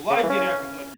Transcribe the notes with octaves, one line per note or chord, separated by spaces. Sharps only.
C#3
A#3
E3
C#4